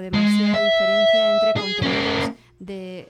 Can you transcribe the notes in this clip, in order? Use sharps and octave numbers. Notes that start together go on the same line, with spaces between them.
G#3
E5
G#4
A#3 C#4